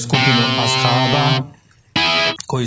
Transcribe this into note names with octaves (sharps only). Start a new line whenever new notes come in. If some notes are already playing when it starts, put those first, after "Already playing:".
C3
E4 G#4